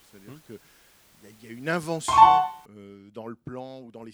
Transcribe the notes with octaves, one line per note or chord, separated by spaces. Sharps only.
F#5 A5 C6 C#6